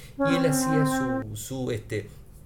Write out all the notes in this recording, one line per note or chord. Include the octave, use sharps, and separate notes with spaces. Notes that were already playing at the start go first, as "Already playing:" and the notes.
C#4
C4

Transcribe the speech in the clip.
y él hacía su, su este,